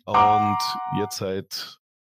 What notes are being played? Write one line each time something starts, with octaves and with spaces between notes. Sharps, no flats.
F#5 A#5 C6 D6